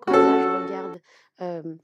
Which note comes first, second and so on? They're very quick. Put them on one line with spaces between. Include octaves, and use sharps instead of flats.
F#4 C#4 A4